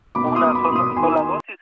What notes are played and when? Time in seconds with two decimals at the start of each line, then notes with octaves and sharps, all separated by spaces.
0.15 B2 B5 D6
0.27 D6
0.35 C6 D#6
0.42 B3
0.55 B5 D6
0.70 B2
0.76 C6 D#6
0.96 D#3 G#5 C6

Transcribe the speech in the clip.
una sola dosis.